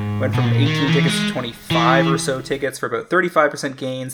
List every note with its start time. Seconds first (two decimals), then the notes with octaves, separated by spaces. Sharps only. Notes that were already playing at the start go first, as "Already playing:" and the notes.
Already playing: G#2
0.34 B2
0.45 A#2
0.66 D#3
0.87 E3
1.08 G#3
1.71 E3